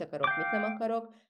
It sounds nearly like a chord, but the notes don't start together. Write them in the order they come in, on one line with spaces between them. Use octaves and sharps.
D6 G5 F5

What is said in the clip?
akarok, mit nem akarok,